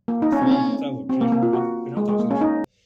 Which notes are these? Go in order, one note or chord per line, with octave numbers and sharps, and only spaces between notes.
A#3
D#4
C#4
C4
C#4
C4
A#3
A#3
F4
F#4
G#3
G#3
A#3
C#4
D#4